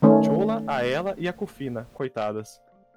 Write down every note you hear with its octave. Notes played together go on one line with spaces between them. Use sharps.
D#3 A3 C#4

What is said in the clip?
Chola, a ela e a Cufina, coitadas.